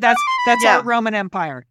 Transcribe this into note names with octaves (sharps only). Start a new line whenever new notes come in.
F#5
D6
C6
B5